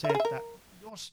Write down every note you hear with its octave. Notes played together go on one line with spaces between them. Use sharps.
E5
A#4
G#4
E5
A#4